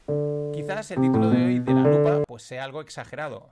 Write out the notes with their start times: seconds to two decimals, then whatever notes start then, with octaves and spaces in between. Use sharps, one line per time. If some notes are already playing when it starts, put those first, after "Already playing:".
0.08 D3
0.97 C3
1.14 A2
1.31 B2
1.67 C3
1.85 D3